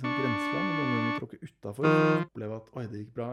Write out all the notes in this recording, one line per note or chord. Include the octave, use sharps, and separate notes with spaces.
D4 C#6
D#3 F3